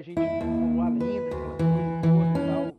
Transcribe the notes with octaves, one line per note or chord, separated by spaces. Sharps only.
E4
D#2
B4
D2
E3
E3
C#4